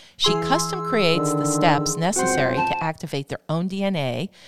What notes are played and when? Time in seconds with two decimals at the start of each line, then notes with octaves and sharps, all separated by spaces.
0.24 E3 G#4 C6 E6
1.12 D3 D#3
2.16 C#2 F#2 C4 F#4 C5 F#5 C6
2.57 A5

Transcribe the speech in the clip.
She custom creates the steps necessary to activate their own DNA